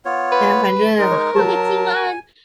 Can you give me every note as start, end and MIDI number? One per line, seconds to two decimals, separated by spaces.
0.05 0.62 59
0.05 0.62 65
0.05 0.62 73
0.32 0.86 71
0.99 1.30 56
0.99 1.30 63
0.99 2.07 70
1.35 1.92 54
1.35 1.92 81
1.96 2.19 80